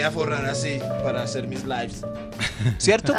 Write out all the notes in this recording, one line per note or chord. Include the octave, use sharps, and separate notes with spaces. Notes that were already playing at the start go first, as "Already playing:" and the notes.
Already playing: A2
B2 A4
B2 C#5
G3 E5
D5
C#5
A2 D5
G2
G2
A3 D5